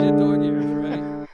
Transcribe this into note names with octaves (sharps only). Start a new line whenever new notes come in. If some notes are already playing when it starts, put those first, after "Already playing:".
Already playing: D3 G#3 D4